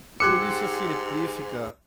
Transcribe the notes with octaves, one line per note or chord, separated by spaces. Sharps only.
G#2 G4 C6 D6 E6 F#6 G#6 C#7